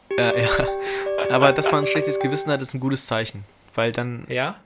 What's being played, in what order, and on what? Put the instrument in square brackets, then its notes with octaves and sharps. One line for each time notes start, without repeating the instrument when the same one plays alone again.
[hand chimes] G4
D5
G4
G5
G4
D5
G4
G5
G4
D5
G4
G5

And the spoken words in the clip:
Äh, ja. Aber dass man ein schlechtes Gewissen hat, ist ein gutes Zeichen. Weil dann, Ja?